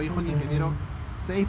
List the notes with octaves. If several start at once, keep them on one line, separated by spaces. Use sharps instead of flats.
F3
D3
D3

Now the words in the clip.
dijo el ingeniero, seis